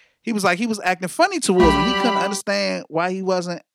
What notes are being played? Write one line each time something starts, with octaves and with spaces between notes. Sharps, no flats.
B1 F#3 G3 A3 G4 B5